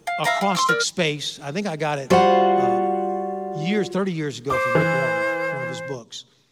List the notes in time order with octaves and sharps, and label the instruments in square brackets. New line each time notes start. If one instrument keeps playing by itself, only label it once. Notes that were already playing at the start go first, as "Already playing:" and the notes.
[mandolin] F5
E5 F5 A#5 B5
F5
C6 C#6 E6
A#4 D5
[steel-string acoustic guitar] G3 F#5 [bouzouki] F4 F#4 C5
[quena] C5 [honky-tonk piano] D6
[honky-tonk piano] E3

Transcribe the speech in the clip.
acrostic space. I think I got it um, years, 30 years ago from Rick Warren, one of his books.